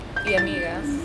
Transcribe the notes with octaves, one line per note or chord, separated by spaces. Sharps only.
G6
D7
A6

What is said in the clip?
y amigas,